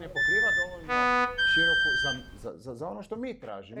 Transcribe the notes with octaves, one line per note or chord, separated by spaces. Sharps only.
A6
B3
G6